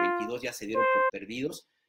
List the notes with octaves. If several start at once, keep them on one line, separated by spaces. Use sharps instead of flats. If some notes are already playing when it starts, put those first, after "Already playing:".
Already playing: F4
C5